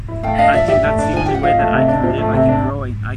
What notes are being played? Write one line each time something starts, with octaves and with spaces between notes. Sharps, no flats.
E4
A3 F5 G5
D4 D#5 F5
F3 D5 E5
G4 D5 E5
A3
D4
F3 G#5
G4 G5
F#5
F3 D#5 F5
A3
C3
D4
F3
A3
C3
D4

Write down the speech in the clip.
I think that's the only way that I can live, I can grow, I, I